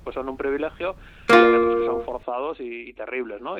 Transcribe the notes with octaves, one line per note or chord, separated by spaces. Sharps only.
A#3 F4